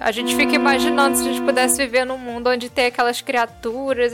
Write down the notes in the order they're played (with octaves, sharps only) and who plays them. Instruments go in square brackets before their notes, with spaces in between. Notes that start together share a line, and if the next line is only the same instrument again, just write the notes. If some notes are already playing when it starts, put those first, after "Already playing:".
[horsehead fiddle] B3 F4